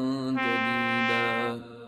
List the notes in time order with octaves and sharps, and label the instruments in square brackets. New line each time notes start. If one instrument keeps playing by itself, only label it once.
[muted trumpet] C4